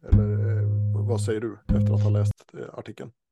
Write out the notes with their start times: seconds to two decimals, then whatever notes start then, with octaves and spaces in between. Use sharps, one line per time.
0.12 G#2
1.69 G#2